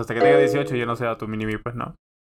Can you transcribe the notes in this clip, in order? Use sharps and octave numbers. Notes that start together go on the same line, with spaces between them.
D#4 G#4 B4 F5